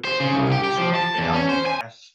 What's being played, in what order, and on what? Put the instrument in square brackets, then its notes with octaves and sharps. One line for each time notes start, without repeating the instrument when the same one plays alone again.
[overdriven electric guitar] C5
C#3
C2
G4
G4
F3
A5
E2
C#4
C5
G#5